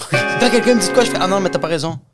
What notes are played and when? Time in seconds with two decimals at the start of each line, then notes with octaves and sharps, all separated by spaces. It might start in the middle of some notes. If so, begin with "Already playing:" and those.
0.14 G#3 C#4 F#4 G#4 D5 G6
0.76 C#3 B3 C5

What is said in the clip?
Quand quelqu'un me dit de quoi, je fais Ah non, mais t'as pas raison.